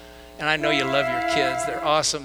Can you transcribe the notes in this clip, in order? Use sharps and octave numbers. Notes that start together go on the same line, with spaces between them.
E4 F5